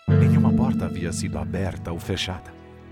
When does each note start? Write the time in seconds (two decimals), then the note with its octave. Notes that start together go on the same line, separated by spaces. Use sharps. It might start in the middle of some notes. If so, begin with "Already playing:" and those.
0.08 G2 D3 F3 A3 A#3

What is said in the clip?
Nenhuma porta havia sido aberta ou fechada.